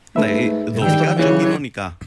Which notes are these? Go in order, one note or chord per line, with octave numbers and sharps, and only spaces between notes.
G#2 A3 B4 E5
D#3 G3 G5 E6
C#3 E3 C#5